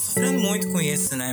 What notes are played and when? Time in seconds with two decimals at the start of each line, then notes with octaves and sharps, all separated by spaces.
0.17 F#3 A4 B6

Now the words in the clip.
sofrendo muito com isso, né?